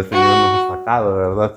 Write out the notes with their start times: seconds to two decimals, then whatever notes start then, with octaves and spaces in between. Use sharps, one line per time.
0.13 F#4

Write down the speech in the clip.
el Señor nos ha sacado, ¿verdad?